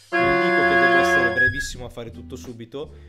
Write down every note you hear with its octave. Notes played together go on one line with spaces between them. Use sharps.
F#3 F4 G#6